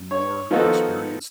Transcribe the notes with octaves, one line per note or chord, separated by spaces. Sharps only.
C#5
D#3 F3 B3 F4 F#4 A4